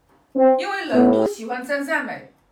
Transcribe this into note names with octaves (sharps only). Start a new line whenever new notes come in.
C4
A2 B3